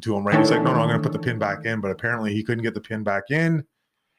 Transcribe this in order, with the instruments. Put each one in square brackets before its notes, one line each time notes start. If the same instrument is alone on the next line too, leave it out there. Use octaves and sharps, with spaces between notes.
[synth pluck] D#3 E3 A3 D4 A4 C#5